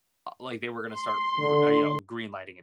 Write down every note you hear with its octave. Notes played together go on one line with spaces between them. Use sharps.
C6
D3